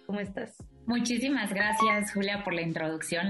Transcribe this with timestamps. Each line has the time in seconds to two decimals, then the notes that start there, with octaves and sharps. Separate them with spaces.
1.60 A#6
1.70 A5
1.80 C#6
1.90 C7